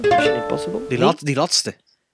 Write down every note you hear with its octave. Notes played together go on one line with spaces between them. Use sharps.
G#4
F4
D4
A4